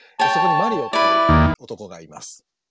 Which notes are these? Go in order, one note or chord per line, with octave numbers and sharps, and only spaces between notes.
C#5 G5 A5
E4 B4 D5
D#2